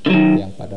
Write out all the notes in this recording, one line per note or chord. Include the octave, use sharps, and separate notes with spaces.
D3 D#3 F#3